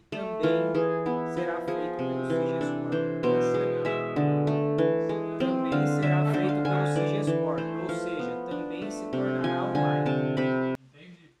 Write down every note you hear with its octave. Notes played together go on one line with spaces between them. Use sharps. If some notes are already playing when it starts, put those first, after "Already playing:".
A3
E3 F4
E3 G#4
B3 E4
F3 E4
F3 G#4
C3
E3
D4 A4
E3 C5
B2 C5
G#3
G#3 E5
D3
A3
E3
G#3
C4
D3 F5
D3 E5
D3 C5
F5
D3 G#5
E3 D5
E3
A3 C5
F3 F5
B3
D4
A3
C3
F3 G#5
D3 G#5
C3 A5
C3 B5